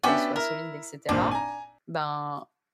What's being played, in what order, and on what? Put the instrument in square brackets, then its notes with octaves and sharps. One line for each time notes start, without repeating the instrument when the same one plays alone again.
[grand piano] B3 D4 E5 [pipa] C#4 F#4 G4
[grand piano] E4 [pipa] A#4
[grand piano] G#1 A#2 C4 [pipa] D4
[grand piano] G#5 A#5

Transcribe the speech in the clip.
qu'elles soient solides, etc. Ben